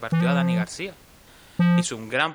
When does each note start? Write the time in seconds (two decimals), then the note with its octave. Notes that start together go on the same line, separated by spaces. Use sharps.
0.12 E3
0.20 F3
1.59 F3